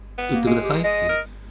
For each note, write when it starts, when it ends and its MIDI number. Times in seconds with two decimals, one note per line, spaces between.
0.18 0.38 59
0.33 0.55 58
0.47 0.81 56
0.63 0.76 67
0.84 1.07 56
0.84 1.19 75
1.09 1.21 70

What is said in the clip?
ってくださいっていう